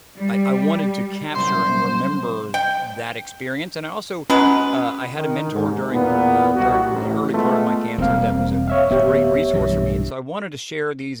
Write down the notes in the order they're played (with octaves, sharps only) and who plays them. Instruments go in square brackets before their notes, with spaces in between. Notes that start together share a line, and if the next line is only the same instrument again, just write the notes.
[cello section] G3
[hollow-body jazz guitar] C2 F#2 [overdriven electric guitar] C5
[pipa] G5
[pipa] F#3 G#3 B4 [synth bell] C#4
[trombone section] D#3
D#2 G#2
E2 A#2 B3
C2 F#4
A1
G#3 A3 B3 F4
[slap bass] E1 G3 [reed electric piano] A#3 C4 F5
[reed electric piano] C#5 E5 F5
[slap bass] D1 B3 [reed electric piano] G4 C#5 E5
[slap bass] B1 G2 E3